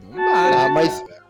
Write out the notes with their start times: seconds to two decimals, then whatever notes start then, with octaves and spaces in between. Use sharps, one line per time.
0.15 F#4 A5